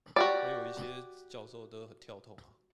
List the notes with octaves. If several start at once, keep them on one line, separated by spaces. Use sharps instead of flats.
F#4 G4 D5